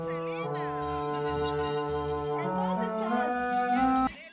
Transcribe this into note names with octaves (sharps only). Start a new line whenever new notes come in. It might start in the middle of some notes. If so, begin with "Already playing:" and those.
Already playing: E3
D3
F#3
A3
B3
C4